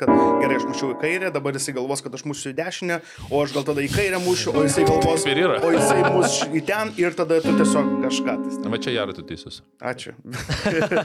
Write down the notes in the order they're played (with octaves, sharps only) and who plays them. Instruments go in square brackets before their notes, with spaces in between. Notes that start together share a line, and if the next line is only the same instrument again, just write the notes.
[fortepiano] G3 A#3 C#4 D4 E4
[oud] C#4
G3
[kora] G2 C#3 A3
[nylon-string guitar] G#3 C4 C#4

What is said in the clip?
kad gerai, aš mušiau į kairę, dabar jisai galvos, kad aš mušiu į dešinę, o aš gal tada į kairę mušiu, o jisai galvos, o jisai mus į ten ir tada tu tiesiog kažką tai. Na, va čia gerai tu teisus. Ačiū.